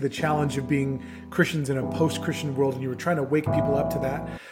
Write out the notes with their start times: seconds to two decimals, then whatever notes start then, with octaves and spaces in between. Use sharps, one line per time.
0.17 E2 E3 G3
1.81 G2 E3 G3 B3 D4
3.46 B1 A2 E3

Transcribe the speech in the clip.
the challenge of being Christians in a post-Christian world, and you were trying to wake people up to that.